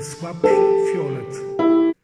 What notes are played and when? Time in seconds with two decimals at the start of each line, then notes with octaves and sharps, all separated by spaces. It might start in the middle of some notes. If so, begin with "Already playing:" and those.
Already playing: A4
0.44 A4
0.50 G4
1.59 E4